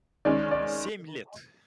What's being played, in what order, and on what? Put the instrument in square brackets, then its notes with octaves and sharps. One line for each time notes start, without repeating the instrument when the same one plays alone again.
[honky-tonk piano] D#3 G#3 C#4 [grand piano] D5
[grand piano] D5